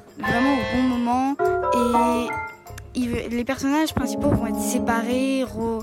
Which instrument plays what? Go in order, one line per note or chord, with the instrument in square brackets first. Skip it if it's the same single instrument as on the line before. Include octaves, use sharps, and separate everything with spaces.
[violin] A3 C5 [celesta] G5 C6 A6
[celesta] F#4 G#4 F5 F6
C5 D5 B5 E6
B4 E6
D#4 E5 F#5 A#5 D6
A4
A5 F6 C7
[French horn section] G#3 A3 C#4